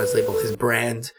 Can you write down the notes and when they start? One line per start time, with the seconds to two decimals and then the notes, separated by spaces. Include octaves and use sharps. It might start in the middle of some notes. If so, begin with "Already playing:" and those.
Already playing: B4
0.31 A4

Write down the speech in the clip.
his label his brand